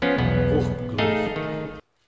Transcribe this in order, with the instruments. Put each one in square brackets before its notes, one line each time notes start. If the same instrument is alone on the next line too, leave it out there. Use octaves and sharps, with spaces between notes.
[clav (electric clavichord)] F3 B3 C#4 F4
B1 E2 B3
A3 D#4 G#4 A4 D#5 F5
D#3